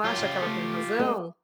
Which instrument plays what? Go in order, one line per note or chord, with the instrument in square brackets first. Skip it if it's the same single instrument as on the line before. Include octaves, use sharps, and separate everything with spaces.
[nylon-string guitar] F#3 [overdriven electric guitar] F4 G4
[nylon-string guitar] C#3 G5
[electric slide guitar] A3 A4
[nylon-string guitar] G3 A4 [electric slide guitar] A#3 C4 D#5